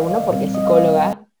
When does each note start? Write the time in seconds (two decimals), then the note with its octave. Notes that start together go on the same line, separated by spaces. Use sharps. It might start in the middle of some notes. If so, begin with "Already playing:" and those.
Already playing: C3 D#3 G3 A#4 C5 D5 D#5 F5
0.29 A#2 G3 C4
0.54 D#5
0.65 F5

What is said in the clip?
uno, porque psicóloga,